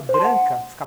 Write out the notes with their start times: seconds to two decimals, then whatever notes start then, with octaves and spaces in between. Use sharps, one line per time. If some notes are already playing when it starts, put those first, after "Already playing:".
0.09 C5
0.14 C6
0.19 A5
0.24 F#5